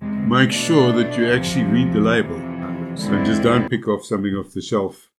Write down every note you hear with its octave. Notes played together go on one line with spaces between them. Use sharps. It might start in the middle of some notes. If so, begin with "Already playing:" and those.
Already playing: E2 C3 G#3
B2 A3 D4
D2 C3 F3
F2 C3 E3
E2 D3 G#3 C4 E4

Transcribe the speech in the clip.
make sure that you actually read the label hundred percent. and just don't pick off something off the shelf.